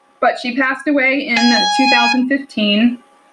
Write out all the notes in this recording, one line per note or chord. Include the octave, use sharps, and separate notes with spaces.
G#5